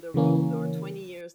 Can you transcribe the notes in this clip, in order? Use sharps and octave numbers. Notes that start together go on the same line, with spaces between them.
C#3 E3 A#3 C#4